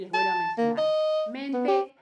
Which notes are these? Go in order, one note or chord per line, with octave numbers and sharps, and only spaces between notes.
A5
A#3
D#5
B3
G4